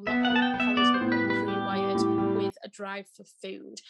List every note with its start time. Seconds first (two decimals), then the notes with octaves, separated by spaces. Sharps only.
0.07 B3 E5
0.25 F#5
0.30 B3
0.36 A5
0.42 G5
0.54 B3
0.60 E5
0.77 B3 D5
0.94 C5
1.01 A2
1.12 B4
1.24 G3
1.30 B4
1.48 G3 G4
1.71 G3
1.95 A2
2.18 G3